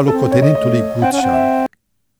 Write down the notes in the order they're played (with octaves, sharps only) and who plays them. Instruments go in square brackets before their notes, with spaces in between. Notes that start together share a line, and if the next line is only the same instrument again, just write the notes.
[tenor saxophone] C4 [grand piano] A4
[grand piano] C#5
D#5
[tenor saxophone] A3 [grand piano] D#5
[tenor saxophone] C4 [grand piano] F#5
[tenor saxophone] C#4
[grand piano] F#5
[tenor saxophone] C4
[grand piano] E5